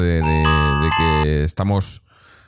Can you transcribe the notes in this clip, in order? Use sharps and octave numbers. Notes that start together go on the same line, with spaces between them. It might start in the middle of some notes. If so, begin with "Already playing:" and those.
G#5 A#5 E7
C6 D6 D#6 G#6 E7 F#7
A5 C6 A6 C7 E7 F#7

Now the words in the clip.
De que estamos,